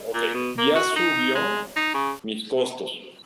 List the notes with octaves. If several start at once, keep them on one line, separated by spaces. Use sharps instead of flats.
A#2
B2
A#3
F#4
D#4
G#3
D#4
C#3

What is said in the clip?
Ok, ya subió mis costos